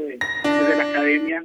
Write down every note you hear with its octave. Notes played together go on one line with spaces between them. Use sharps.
A#6
D4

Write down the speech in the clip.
de, desde la academia